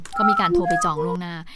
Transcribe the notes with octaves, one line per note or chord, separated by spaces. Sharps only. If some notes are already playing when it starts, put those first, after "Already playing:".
G5 E6 F6
E6
F4
F5 G#6
D#6
A#4 B5